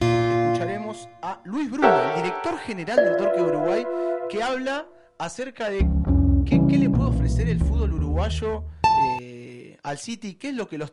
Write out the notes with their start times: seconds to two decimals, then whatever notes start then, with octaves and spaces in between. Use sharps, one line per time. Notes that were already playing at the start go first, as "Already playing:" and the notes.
0.01 A#2 F4
1.82 G4 A4 A#4 C#5 E5 F#5
2.98 F4 B4 D5 E5
5.80 C#2 F3
6.07 C2 F2 C#4
6.52 C#3 E3 G3 C#4
6.93 B1 A#2 E3 A#3
7.61 C#2
7.98 D#2
8.84 A5